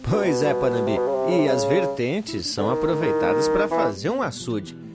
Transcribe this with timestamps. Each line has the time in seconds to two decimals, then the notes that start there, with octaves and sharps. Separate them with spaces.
0.10 B2
0.24 C3
0.28 B2
0.44 B2
0.87 C3
0.96 B2
1.07 C#3
1.13 C3
1.31 C#3
1.38 C3
1.46 C#3
2.57 D3
2.68 D#3
3.03 D#3
3.71 E3